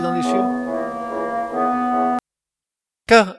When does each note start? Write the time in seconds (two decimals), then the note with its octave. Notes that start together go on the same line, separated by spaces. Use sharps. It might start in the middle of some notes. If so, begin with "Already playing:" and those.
Already playing: B3
0.24 F#2 C#3 E3
0.65 C#2 C#3 E3 A#3
1.07 C#2 C#3 E3
1.49 D#2 C#3 E3 B3
1.92 C#3 E3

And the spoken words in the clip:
dans les cieux? Car